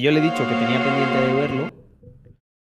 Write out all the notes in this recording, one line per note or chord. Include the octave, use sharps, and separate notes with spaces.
A#3 F#4 G#4 C5 C#5 F5